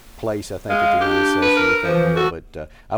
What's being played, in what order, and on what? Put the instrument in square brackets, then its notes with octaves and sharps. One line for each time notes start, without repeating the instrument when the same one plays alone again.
[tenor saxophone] G#3 [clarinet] F5
[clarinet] D4 [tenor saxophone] G4
[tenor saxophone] B4
A#4
[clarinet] E3 [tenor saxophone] F3
[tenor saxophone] F#4 [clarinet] A4